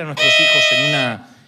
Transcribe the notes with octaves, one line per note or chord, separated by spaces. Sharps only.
D#5 E5